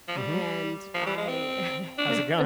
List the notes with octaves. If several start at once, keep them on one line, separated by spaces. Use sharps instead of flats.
F3
G3
F3
G3
G#3
C4
D4